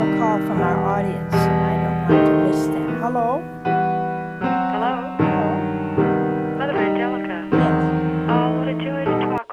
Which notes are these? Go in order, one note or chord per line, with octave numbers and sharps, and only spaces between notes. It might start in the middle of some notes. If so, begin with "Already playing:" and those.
Already playing: C3 D#3 G3 D#4
E2 B2 G3 B3
E2 B2 G3
D#3 A3 D#4 G4 C5
E3 B3 F#4
E3 G3 B3 F#4 B4
F#3 C4 F#4
G2 D#3 F#3
C3 D#3 G3 B3
G3 D#4 G4
E2 D#3 F#3 C4
E3 A3 D#4
B2 G3 D#4 A4